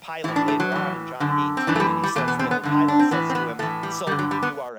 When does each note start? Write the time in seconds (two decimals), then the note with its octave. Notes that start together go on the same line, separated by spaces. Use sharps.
0.24 A2 E3 E4
0.36 D4
0.48 A3
0.60 F#3
0.72 A2 E3
1.20 F#2 D3
1.57 C4
1.67 F#2 E3 D4
1.76 A3
1.80 G3
2.03 G3
2.15 E2 B2 A3
2.28 B3
2.39 C4
2.51 B3
2.63 G2 D3
2.88 D4
2.99 C4
3.11 A2 E3 B3
3.30 C4
3.35 B3
3.59 A2 E3 A3
3.83 G3
4.07 G2 G3
4.11 D3
4.19 F#3
4.31 G3
4.43 B3